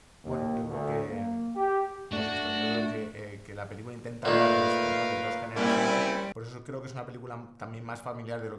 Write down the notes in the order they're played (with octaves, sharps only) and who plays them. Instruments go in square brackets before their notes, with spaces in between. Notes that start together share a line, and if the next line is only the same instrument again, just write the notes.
[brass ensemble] D#2
D2
A#3
G4
[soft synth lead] A3 [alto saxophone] D4 [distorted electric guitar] F#4
[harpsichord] A#2 D#3 [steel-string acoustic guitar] A3 [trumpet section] A#4 B4 F5
[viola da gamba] G3 [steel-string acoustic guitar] A#3 [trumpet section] C4 C#4 E4